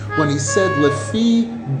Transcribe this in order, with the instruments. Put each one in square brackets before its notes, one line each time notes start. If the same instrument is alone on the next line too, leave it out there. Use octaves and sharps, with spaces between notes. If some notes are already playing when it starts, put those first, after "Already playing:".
Already playing: [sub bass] G#2
[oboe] G#4
C#5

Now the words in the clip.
when he said, Lefi